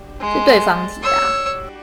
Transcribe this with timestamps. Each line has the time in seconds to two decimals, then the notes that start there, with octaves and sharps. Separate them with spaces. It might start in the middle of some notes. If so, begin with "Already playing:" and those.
0.20 G#3
1.02 C#5 E6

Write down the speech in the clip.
是对方提的啊。